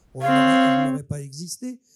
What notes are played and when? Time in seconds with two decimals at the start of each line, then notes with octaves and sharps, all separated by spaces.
0.22 C4 C#5 F5